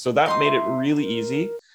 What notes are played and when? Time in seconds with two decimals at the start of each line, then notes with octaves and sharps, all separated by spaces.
0.26 D#4 D#5 C6 D#6
0.44 E5
1.01 A#4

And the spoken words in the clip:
So that made it really easy